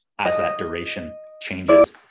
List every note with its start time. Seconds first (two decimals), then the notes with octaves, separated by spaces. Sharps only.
0.25 D#5
1.68 E4 D5